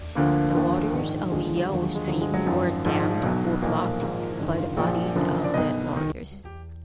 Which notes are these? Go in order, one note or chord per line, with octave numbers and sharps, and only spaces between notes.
D2 D3 F3 A#3
D#2 D3 F3
A#1 G#2 D#3
D#2 D3 F3 G#3
G#3
F#3
D#2 D3 F3 F#3
G#3
G#3
D2 D3 F3 F#3
G#3
F#3
G#1 F#2 F3
A#1 G#2 F3
F3
B1 B2 F#3
B1 A#2 F3 A#3
G#1 G#2 F3
F#1 F#2 D#3 D4
F4
A#1 A#2 F3 G#4
F#1 F#2 D3 F3
D5
B1 B2 D#5
D#3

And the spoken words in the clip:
The waters of Iao stream were dammed or blocked by the bodies of dead warriors.